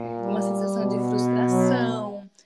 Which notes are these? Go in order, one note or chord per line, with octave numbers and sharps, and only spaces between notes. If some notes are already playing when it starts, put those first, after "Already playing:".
Already playing: A#2
G3
B2
F#3